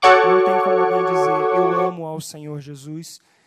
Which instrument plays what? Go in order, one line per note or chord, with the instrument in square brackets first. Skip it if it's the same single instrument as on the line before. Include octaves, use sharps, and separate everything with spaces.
[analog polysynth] F#4 A4 C#5 F#5 C#6 D6